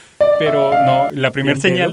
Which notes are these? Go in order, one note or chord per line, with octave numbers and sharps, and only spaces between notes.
D5
E5
F5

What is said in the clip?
Pero no, la primera ¿Bien señal pedo?